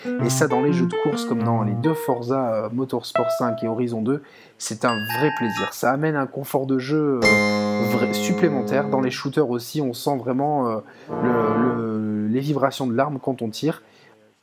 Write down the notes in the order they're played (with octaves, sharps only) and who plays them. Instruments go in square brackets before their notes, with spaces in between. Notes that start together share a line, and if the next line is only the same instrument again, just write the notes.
[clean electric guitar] B3
C3
A4
F3
A4
A#3
A#2
A#4
[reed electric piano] E5
[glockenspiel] G#6 F7
G#5 A5 G6 A#6
D6 E6 A#6 D#7 F7
[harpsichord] G#2 C6
[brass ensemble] A#1 D#2 D3